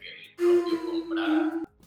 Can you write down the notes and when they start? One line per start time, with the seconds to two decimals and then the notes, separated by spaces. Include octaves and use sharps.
0.40 F4
0.69 E4
1.25 D#4
1.37 E4